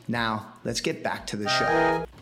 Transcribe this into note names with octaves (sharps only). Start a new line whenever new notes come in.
C3 D#5 G5 F6
E3 G#4 A#4 G#5